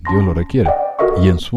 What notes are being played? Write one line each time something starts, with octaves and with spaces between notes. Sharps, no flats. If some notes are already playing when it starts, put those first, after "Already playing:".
C#4 A5 C6 A#6
D5 D#5 F#5 G5
F#4 A4 A#4 D#5 E5 C#6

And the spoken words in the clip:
Dios lo requiere y en su